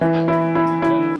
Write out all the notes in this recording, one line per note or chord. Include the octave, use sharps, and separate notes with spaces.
E3
E4
E4
E4